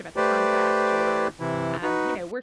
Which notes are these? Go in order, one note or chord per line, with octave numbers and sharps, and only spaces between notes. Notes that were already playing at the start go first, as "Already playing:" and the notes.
A3 G4 B4 C5 D5
C3 E3 E4
D#4 F#4 B4